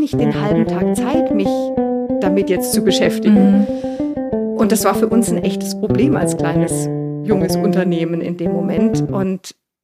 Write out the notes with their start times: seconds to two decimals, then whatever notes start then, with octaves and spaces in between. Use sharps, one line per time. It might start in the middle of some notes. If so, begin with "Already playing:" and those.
0.13 C3
0.19 D3
0.34 D3
0.51 E3
0.67 F3
0.82 G3
0.97 B3
1.14 C4
1.30 D4
1.45 C4
1.77 B3
2.10 C4
2.26 D4
2.42 D4
2.57 B3
2.73 A3
2.89 C4
3.05 A3
3.36 B3
3.53 C4
3.69 C4
3.84 C4
4.00 D4
4.17 C4
4.33 A3
4.63 G3
4.80 G3
4.95 A3
5.12 G3
5.27 F3
5.43 G3
5.90 B2
6.02 C3
6.12 D3
6.22 E3
6.39 D3
6.55 E3
6.70 D3
7.31 D3
7.41 E3
7.50 F3
8.46 G3
8.77 A3
8.93 D3
9.09 C3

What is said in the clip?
nicht den halben Tag Zeit, mich damit jetzt zu beschäftigen. Mhm. Und das war für uns ein echtes Problem als kleines, junges Unternehmen in dem Moment. Und